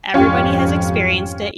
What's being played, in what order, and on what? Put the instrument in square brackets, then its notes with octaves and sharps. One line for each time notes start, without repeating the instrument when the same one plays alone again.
[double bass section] G#1 F2 [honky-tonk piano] C#4 F4 G4